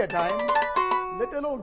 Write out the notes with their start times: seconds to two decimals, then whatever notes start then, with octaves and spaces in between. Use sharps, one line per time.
0.10 A5
0.19 D5
0.29 C6
0.39 B5
0.48 B4 C6
0.55 A5
0.62 B5
0.76 F#4 C6
0.91 B5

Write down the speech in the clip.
a times, let alone